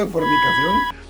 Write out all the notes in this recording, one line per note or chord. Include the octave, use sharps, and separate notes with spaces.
B5 G#6